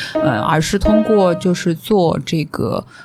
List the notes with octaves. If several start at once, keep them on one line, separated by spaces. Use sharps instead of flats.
D#4
D#4